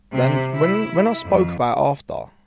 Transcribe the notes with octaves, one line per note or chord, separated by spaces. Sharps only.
C3
E4
F2